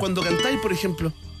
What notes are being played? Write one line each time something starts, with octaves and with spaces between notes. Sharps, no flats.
C#6
A4
B5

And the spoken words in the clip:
Cuando cantáis, por ejemplo,